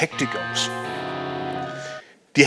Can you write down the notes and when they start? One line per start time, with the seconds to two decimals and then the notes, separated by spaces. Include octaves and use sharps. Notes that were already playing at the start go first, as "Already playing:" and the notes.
0.12 A#2 D#6 A6
0.32 G6 F#7
0.51 F#4 A4 C5
0.85 F2 C#3 B3 D#4 E4
1.56 D#5 F#5